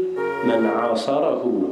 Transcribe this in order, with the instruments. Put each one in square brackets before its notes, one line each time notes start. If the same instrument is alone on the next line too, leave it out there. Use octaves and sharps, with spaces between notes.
[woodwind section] C#3 A#4